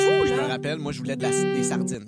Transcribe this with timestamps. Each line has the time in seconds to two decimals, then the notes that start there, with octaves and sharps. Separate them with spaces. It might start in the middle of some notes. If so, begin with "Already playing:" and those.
Already playing: D3 G4
0.09 F#3
0.24 B3
0.40 D3
0.57 D3
0.74 F#3
0.90 D3
1.06 B3
1.22 D3 G4
1.38 F#3
1.54 B3
1.71 F#3